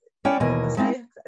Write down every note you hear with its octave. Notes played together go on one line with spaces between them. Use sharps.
C#4 D4 E4 C#5 D5 G5
D#2 B2 E3 A#3 D#5 G#5
G#3 C4 D#4 E4